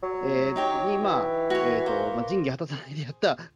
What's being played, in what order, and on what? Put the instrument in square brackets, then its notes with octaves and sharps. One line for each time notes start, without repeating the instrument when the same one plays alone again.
[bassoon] F#3
[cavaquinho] D#4 G4 C#5
[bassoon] E3
[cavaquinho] F#4 C#5
[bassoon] A#3 [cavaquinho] C5